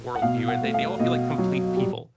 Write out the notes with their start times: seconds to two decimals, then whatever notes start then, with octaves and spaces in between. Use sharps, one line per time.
0.15 F#5
0.22 B2 F5
0.48 F#5
0.61 A3
0.74 F5
0.99 B2 D#5
1.38 F#3
1.76 G3